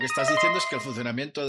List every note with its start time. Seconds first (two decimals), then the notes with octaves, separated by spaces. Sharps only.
0.01 A#5
0.10 D#6
0.19 E5
0.28 D#5
0.37 C6